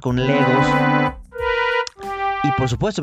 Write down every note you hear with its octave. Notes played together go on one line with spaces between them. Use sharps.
D3 B3 C4 B4
A#4 B4
G4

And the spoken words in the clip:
con legos, y por supuesto